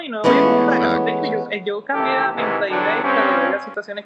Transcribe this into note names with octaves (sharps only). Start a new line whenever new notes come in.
E3 G#3 A3 B3 C#4
A1 D#2 C3 E3 G4 A4
G#2 C3 D#3 E3
B1 E2 D3 F#3 G3 D4
G2 C4 C#4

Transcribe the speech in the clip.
Y no veía como un fracaso. De hecho, yo, eh, yo cambié la mentalidad esta de ver las situaciones